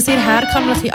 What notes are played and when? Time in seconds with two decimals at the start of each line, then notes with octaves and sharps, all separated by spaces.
0.08 D4 F4
0.36 F#5
0.57 D#3 E3